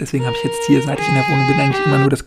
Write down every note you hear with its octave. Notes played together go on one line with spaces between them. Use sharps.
A#4
G#4
G4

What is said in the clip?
Deswegen habe ich jetzt hier, seit ich in der Wohnung bin, eigentlich immer nur das